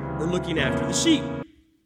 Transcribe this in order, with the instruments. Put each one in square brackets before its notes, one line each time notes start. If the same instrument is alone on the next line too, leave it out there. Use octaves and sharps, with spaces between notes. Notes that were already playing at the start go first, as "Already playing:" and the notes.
Already playing: [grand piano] D2 C#3 E3 G3 C4
E2 C#3 F3 A#3 C#4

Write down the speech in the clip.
or looking after the sheep.